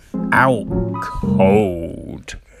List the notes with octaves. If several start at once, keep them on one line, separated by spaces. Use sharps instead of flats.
F3 G#3 C4
A2 D#3 F3 F#3 C#4
B5 D#6
F2 C3 G3 A3 A#4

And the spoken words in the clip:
Out cold.